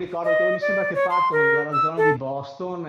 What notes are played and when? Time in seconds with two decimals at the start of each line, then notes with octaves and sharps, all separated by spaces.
0.24 D#5
0.61 D5
0.95 C#5
1.10 C6
1.32 A#4
1.72 E6
1.97 A4